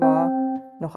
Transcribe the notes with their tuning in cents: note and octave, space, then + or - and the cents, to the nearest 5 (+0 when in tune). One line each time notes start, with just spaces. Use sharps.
C4 +20 G5 -10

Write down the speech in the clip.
war, noch